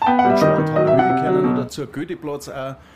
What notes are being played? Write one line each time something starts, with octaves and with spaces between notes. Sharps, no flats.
A5
B3 G5
F#5
G3 E5
D#3 D#5
D#3
F#3 D#5
E5
C3
F#5
C3
F#3
B2